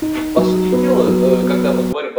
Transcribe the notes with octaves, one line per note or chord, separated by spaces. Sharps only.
D#4
F#3
B3
F#3
B3